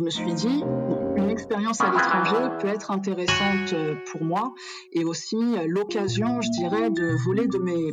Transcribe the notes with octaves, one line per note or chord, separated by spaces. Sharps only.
F3 A3 D#4
D#2 C3 A3 D4
F#1 B3 C#4 G4
A#3 B3 C#4 B4 C#5 D#5
C4 E4 F4 G#4 B4
E3
E2
F#4 C#5 F#5 G#5
F4
A#2
E5
A#3
G5
E4
A6
B2
C4
D6